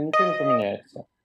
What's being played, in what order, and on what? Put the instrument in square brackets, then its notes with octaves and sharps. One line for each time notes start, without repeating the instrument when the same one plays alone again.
[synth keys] D#5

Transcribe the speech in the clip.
ничего не поменяется.